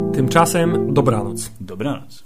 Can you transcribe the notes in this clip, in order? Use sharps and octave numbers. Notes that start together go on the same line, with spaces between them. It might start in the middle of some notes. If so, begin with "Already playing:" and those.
Already playing: A2 E3 G3 G4
A2 F3
G4